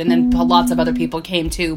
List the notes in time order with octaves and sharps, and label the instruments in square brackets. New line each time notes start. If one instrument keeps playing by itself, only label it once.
[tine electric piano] B3